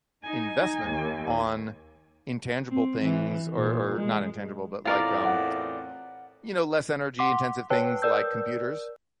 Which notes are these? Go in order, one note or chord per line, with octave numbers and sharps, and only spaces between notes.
D#4 G#5
D#4
D#2
C4
E3
A#2
G#3
E2 A2 C4 F4 A#4 D5
F#5
F#5 C6 D6
B4 C#5 G5 A5
A#4 D5 E6 G6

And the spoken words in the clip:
investment on intangible things or, or not intangible, but like, um, you know, less energy intensive things like computers.